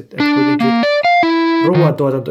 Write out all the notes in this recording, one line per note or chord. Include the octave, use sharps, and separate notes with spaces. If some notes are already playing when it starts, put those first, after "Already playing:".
D4
A#3
D5
F5
E4
D#3